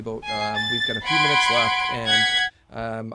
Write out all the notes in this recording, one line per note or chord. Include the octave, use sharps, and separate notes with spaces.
G#5 C7
A6
F#5 B5 C6 G#6 D7
F#5 G#6 B6